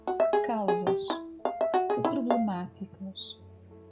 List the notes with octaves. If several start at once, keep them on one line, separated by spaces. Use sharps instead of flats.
F#4
E5
G#4
G#4
G4
E4
F5
E5
F#4
G#4
E4
F5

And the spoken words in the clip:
que causas, que problemáticas?